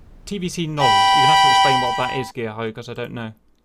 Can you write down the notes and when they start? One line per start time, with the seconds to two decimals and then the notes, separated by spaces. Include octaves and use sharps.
0.79 G5 B5